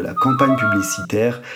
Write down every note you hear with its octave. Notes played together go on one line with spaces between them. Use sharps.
D#6
E6
C#6
E5
F6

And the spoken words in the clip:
la campagne publicitaire,